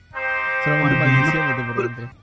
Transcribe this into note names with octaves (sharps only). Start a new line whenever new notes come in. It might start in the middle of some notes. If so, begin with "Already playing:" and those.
C4 D#4 G4 C5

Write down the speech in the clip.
Solamente Porque maldiciéndote por por- dentro.